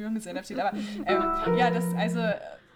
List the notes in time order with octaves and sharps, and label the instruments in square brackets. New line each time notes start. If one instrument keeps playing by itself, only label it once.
[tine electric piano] G#3
[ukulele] E4 F#4 [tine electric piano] E6
[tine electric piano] F3 [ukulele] A#4 B4